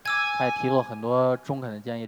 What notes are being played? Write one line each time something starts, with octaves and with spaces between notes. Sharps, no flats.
G#5 D6 E6 G#6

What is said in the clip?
他也提了很多中肯的建议。